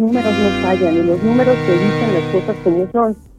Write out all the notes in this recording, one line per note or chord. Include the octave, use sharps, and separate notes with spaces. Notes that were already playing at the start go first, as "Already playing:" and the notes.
G2 C4 F4
B2 D#3